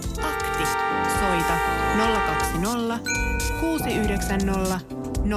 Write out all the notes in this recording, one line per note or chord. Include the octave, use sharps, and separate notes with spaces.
G4 A4 A#4 A#5
A#4 F#6 D7 D#7
A#1 D#2 C3 F#5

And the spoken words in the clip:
Akti. Soita 020 690